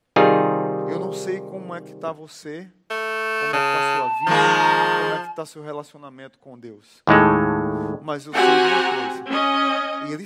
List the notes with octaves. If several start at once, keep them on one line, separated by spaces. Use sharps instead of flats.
C3 D#3 G3 D#4 F4 G#4
A3
C#3 A5
D#3 F3 G#3 A#3
D#2 A2 G#3 A4
C4 F#4 G4 F#5 G#5 A#5
C#4 D#5